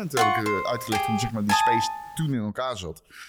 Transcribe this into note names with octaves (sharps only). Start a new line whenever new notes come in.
F4 F#5 C#6
C5
G4 G#4
G#5 A5 D#6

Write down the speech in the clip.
En toen heb ik eh, uitgelegd hoe zeg maar, die space toen in elkaar zat.